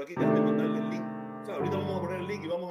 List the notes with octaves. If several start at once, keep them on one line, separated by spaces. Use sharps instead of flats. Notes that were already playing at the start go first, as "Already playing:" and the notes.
C3 D#3 A3 D4
G2 D3 F#3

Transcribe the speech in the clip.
aquí, déjame mandarle el link o sea, ahorita vamos a poner el link y vamos